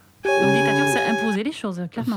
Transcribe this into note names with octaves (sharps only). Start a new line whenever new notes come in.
G4 C#5 G#5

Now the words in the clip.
Donc, dictature, c'est imposer les choses, clairement.